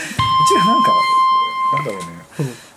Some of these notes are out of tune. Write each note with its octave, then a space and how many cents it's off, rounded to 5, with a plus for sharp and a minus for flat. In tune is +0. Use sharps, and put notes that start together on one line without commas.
C6 +5